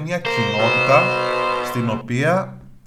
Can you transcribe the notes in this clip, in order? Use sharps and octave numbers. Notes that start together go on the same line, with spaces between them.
A#3 C5
B2